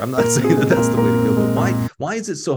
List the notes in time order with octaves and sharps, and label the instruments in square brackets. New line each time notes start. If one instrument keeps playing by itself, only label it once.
[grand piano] A#2 [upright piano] A#4
[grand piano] C4
[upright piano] G#4
[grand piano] G#3
[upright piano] A#4
[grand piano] A#2
[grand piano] A#2 [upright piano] A#4
[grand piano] C4
G#3
A#2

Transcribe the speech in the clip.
I'm not saying that that's the way to go, but why why is it so